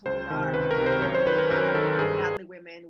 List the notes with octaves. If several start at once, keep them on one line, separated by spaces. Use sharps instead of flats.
C#2 C5
C3 D#3
C#2 B4
A#4
C3 D#3
C5
F#2 C#5
C5
D#3 B4
A#4
F#2 A#4
D#3 A4
G2 G#4